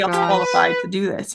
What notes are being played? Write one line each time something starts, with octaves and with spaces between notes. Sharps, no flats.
G4
A#5
B4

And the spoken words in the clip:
else qualified to do this?